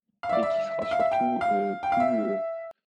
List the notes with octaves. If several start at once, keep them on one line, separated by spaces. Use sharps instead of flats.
F5
E5
D5
E5
E5
F5
E5
G5
F5
G5
F5
E5